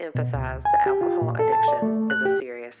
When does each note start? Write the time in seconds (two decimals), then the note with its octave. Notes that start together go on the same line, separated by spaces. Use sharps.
0.15 B2
0.34 C#2
0.65 G#5
0.86 G4
1.01 F4
1.21 A#2
1.39 A4
1.52 A5
1.68 D5
1.82 A3
2.10 F#6
2.25 G4